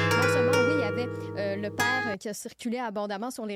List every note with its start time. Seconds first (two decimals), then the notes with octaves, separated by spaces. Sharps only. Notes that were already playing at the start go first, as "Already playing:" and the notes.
Already playing: G#2 E3 C5
0.11 A#4
0.22 B4
0.53 A#4
1.80 G#4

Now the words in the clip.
Non seulement, oui, il y avait euh, le père qui a circulé abondamment sur les